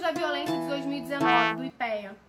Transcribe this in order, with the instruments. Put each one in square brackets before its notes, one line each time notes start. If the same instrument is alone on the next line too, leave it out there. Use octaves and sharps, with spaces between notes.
[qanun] F4
E3 A5
[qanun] E3 [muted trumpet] A3